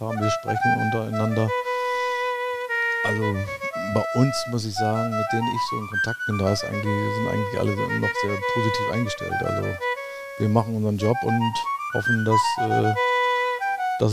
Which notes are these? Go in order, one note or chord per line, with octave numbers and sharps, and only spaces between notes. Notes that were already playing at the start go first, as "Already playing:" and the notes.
D5
F#5
E5
G5
F#5
G5
G5
E5
D5
B4
B4
A#4
B4
D5
C#5
C#5
E5
F#5
E5
E5
G5
A#5
B5
C#6
D6
G6
F#6
F#6
D6
E5
D5
C#5
B4
C#5
B4
A#4
A#4
B4
C#5
B4
C#5
D5
D5
G5
E5
D5
B4
C#5
C#5
G5
G5
A#5
A#5
C#6
D6
F#6
G6
F#6
B5
A#5
F#5
F#5
F#5
B4
G5
F#5